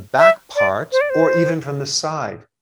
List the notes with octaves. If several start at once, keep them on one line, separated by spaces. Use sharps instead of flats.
E5
D5
C5
D5
C5